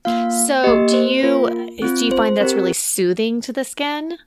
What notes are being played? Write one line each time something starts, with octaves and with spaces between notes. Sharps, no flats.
A#3 F4 F5
A#3 G4 D#5
C5
A#3 F4 A#4
C4 F4
C5
C4 G4 A#4